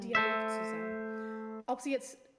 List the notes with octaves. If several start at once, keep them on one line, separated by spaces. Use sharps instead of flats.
A3 A4 C5 E5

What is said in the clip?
Dialog zu sein. Ob sie jetzt